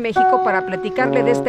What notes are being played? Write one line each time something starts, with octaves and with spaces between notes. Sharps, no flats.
F#4
C#3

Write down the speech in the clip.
México para platicarle de esta